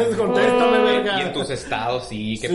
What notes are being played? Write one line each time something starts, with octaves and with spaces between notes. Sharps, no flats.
B3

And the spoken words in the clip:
contéstame, verga. Y en tus estados sí, que Sí.